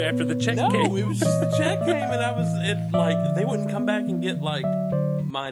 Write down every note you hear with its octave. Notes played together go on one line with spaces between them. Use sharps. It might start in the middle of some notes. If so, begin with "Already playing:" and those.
Already playing: A#2 B4 C#5
B3
A#2
G3
A#2
E3 C#5 D#5
A2 C#5 D#5
A3 D5 E5
F#5
A2 D#5 F5
E3
A2
F3 D5 E5
D3
G#3
B3
F3
D3
F#3 D5 E5
D3 C5 D5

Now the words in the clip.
after the check came. No, came. it was just the check came and I was it like they wouldn't come back and get like my